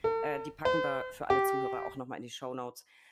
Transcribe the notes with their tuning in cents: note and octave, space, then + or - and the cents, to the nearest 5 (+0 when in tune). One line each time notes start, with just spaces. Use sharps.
A4 +45
C5 -40
G4 -10